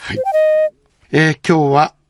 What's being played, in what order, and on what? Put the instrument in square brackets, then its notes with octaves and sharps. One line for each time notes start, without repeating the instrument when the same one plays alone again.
[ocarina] C5
G5
D#5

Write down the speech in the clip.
はい。えー今日は、